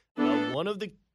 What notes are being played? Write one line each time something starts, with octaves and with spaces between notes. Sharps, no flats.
E3 B3 D4 A4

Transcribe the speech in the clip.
Uh, one of the,